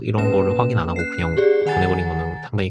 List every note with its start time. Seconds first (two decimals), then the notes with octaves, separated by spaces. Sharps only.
0.17 A#3 C#4 B4 E7
0.96 F#6 C7
1.37 G4 G#4 D5
1.66 D#3 F#5 G#5 A#5 A6